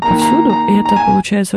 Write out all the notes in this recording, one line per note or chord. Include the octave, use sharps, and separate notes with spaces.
D#3 A#3 A#5
A#5
A#5
A#5
G#5